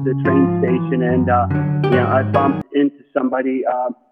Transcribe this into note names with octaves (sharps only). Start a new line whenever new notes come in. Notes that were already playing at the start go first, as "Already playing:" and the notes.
Already playing: C#3
G#2 F3 F4
E3
F#2
D3 F#3
G4
G#2 F#3 F#4
D#3 F#3 G#3 G#4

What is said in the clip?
the train station and uh, you know I bumped into somebody uh,